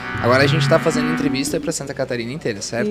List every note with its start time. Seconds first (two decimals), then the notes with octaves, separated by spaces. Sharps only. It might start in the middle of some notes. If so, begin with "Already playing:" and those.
Already playing: B2 F#3 C#4 G4
0.14 A2
0.41 C#3
0.68 A3
0.94 B3
1.20 C#4
1.47 D4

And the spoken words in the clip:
agora a gente está fazendo entrevista para Santa Catarina inteira, certo?